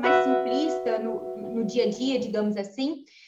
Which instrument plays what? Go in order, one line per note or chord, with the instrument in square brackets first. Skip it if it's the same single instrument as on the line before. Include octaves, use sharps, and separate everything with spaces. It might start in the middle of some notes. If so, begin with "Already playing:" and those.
[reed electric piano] F#4 B4 E5 F#5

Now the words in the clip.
mais simplista no, no dia a dia, digamos assim.